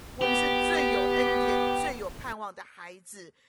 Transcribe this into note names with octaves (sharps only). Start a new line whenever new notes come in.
B3 G4